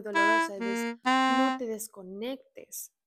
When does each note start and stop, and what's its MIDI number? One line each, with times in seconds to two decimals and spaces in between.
0.15 0.44 64
0.60 0.90 58
1.06 1.54 60